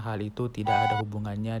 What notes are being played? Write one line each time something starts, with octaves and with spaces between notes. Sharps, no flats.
F#5 G5 B5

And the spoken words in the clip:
hal itu tidak ada hubungannya